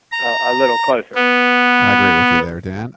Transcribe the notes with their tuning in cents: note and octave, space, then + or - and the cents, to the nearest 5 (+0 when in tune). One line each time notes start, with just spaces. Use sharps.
A#5 -15
B3 -5